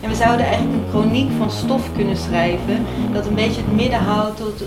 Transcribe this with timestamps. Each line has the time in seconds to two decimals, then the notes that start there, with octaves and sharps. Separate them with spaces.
0.08 A#1
0.24 G#2 E3 B3
0.42 F#2
0.59 E3 A#3 C#4
0.76 F#2
0.93 E3 A#3 C#4
1.11 G#2
1.28 D#3 A#3
1.45 G#2
1.62 D#3 A#3
1.79 E2
1.95 C#3 E3 A#3
2.12 E2
2.30 C#3 E3 A#3
2.47 B1
2.64 A#2 G#3 B3
2.81 B1
2.98 A#2 G#3 B3
3.15 F#1
3.32 F#2 C#3 G#3
3.50 F#1
3.67 F#2 C#3 G#3
3.83 A#1
4.01 A#2 F#3 C#4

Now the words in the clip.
En we zouden eigenlijk een chroniek van stof kunnen schrijven dat een beetje het midden houdt